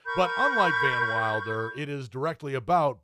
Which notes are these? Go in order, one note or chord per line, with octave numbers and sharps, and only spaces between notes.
A#4 B5 C#6 G6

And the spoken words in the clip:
But unlike Van Wilder, it is directly about